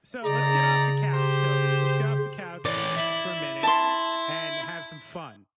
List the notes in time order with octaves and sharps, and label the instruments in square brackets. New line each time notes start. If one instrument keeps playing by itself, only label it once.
[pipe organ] C#3 [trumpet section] D#4 D5 A#5
[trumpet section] G4 C5
[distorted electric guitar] E3 C#4 [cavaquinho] D5
[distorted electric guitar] E4
[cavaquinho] A5 C6